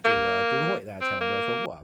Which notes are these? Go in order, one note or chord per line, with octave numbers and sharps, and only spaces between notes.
A#3
C4
A#3